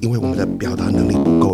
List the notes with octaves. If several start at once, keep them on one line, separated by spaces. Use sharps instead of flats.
C3
F#1
B2
F1
A#1
C#2
E2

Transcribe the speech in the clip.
因为我们的表达能力不够。